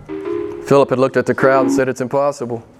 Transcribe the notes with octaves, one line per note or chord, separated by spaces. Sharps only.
D#4 G4
F4 G#4
D#4 G4
C#4 F4